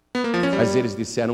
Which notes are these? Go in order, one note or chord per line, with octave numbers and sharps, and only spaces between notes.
B3
A#3
F3
C#4
G3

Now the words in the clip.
Mas eles disseram: